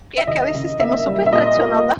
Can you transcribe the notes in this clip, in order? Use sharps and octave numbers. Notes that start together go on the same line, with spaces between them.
E5
D#2 D#5
C#3
A#3 E5
G3
E5
A#2 D#5
A#3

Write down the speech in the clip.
porque é aquele sistema super tradicional da